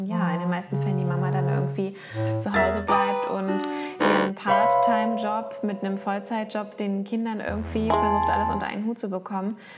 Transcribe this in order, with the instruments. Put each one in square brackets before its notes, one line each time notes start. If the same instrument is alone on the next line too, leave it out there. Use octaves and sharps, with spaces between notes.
[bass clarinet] F3
C#3
A2
[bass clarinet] E2 [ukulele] G#4 A#4 [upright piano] E5 A6
[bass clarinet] B4 [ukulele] G5 A#5 [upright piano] D6 D#6
[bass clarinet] D4 [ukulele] F#4
[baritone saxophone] D2 [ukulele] D#4 [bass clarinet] B4
[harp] B4 C#5 E5 F5 B5 C6
[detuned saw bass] E2
[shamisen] G#3 E4 [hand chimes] G#5 C6 [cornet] A5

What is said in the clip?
ähm, ja, in den meisten Fällen die Mama dann irgendwie zu Hause bleibt und ihren Part-Time-Job mit einem Vollzeitjob den Kindern irgendwie versucht, alles unter einen Hut zu bekommen.